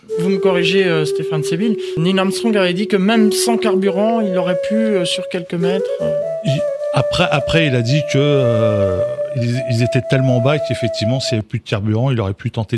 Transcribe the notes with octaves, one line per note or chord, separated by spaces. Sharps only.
A4
G4
G4
F#4
F#4
B4
C#5
G4
A4
B4
C#5
D5
E5
E5
D5
C#5
D5
E5
D5
E5
D5
E5
E5
E5